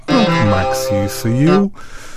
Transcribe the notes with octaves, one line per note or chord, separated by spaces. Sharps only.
D3 F3
C3 E3
C3
D3